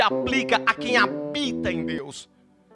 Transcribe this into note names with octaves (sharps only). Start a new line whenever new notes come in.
C3
B2
C3
D3
A2
B2
C3
D3
E2